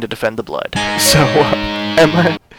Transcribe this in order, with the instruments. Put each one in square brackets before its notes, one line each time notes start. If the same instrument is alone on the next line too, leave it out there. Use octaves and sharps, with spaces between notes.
[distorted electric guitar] G#3 D#4 [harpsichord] G#5
[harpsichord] C#5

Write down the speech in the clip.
to defend the blood. So uh, Emma